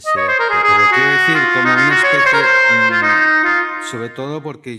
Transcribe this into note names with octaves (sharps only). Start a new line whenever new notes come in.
D#5
C#5
C5
A#4
G#4
G#4
G#4
F#4
F4
D#4
F4
F#4
C#5
C#5
C5
A#4
C5
F4
D#4
F4